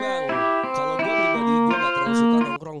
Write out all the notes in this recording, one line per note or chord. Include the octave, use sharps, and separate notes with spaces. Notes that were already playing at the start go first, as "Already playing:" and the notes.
Already playing: C4
E4 G4
C4
E4 G4
A#3
F4 C5
A#3
F4